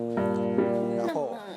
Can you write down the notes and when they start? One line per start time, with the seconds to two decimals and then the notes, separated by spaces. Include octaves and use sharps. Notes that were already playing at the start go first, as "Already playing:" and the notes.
Already playing: A#2
0.17 G2
0.58 G3